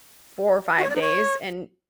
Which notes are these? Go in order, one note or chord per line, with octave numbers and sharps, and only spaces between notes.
F#4
C#5
D5
D#4
C#5